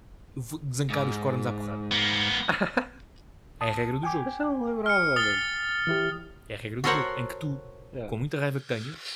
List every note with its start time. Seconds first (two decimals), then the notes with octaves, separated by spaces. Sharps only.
0.90 G#2
1.91 A#3 B3
3.60 C#2 A5 D#6
4.03 G5 G#5 D6
4.86 F6 C#7
5.16 D#6 A6 G7
5.87 E3 E4 G4
6.84 F#4 A4 A#4 C5 C#5 F#5